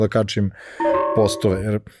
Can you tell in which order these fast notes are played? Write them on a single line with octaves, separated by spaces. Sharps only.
E4 D5 C#5 F#4 G4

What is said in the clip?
da kačim postove, jer